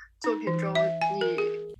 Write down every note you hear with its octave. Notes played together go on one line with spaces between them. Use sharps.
D#4
E3
E5
G#5
A#4
G#4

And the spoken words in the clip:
作品中，你